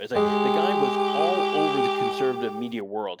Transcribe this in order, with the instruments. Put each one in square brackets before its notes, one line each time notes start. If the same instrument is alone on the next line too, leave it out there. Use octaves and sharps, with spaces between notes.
[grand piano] G#3 [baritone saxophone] G4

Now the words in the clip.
It's like the guy was all over the conservative media world.